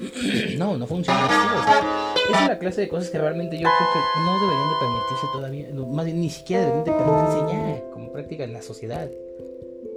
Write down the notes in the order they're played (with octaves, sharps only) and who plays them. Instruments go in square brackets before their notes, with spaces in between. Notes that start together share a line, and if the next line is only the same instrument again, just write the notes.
[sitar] B2
G2 A#3
G#3 C#4
G#2
B4
F#3
[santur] B4 G#5 A5 [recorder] C6
[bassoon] A#3
[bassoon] D#4 [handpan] E4
[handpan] D#3 A4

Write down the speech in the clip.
no, no funciona así, o sea. Esa es la clase de cosas que realmente yo creo que no deberían de permitirse todavía. Más bien, ni siquiera deberían de permitirse ya como práctica en la sociedad.